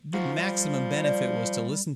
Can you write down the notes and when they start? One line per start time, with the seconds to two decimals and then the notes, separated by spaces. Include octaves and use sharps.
0.14 F3 D#4 F#4 F#5
0.38 G3
1.04 D5